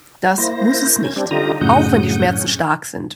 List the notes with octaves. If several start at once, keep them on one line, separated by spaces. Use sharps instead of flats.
A#3 E4 C5 A#6
C#4 G#6
G3 C4 D4
D3 D#4 F4 G4 A#5 D#6
F#2 A2 C#3 F#5 D#6 G6
C#4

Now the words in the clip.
das muss es nicht auch wenn die Schmerzen stark sind.